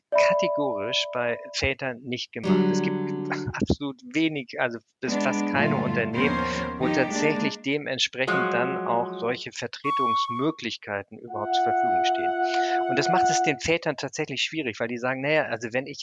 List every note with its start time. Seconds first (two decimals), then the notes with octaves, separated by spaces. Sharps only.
0.12 D5 E5 B5
2.44 D3 F#3 G3
5.05 G#3 B3 D4
5.52 G2 A#2 D3 F#3 A3 F4
6.14 D#2 F3 B3 C#4 A#4 C5
6.79 D#3 F3 D#4 G4
7.11 G#3 A#3 D4
8.27 F3 F#3 G#3
9.85 C#6
11.31 F4 E5 F#5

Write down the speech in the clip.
kategorisch bei Vätern nicht gemacht. Es gibt absolut wenig, also bis fast keine Unternehmen, wo tatsächlich dementsprechend dann auch solche Vertretungsmöglichkeiten überhaupt zur Verfügung stehen. Und das macht es den Vätern tatsächlich schwierig, weil die sagen, naja, also wenn ich